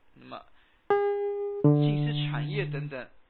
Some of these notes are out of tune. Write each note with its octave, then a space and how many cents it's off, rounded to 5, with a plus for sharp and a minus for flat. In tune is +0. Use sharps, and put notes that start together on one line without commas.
G#4 -40
D3 +5